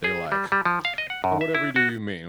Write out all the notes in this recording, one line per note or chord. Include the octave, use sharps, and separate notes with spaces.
G#4
G3
G3
F3
F5
D#5
F#5
F#2
E5
E4
F#4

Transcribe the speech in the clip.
They like, "Oh, whatever you do, you mean.